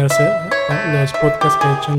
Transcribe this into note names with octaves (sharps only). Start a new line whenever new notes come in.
E5
C#5
A3
E5
G4
G#4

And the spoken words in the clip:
hacer eh, los podcasts que he hecho en